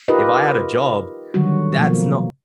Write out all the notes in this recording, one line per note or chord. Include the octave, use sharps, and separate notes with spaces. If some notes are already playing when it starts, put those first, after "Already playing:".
D#4 F4 G4 A#4 B4 D#5
D3 D#3 F#3 G3 F#4
B2 F3 A#3